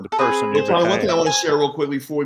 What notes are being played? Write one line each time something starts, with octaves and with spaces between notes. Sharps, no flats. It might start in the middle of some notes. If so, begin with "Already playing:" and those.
A4
C4 G#4 B4
C5
E5
G#5